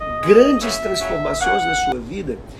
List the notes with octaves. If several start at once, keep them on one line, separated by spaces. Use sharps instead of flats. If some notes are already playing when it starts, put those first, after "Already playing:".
Already playing: D#5
G#2 D#3 G#3
F#2 C#3 E3 B3 E5
C#3 F#3 C#4
G#2 F#3 A#3 C#4 F#5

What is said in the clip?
grandes transformações na sua vida,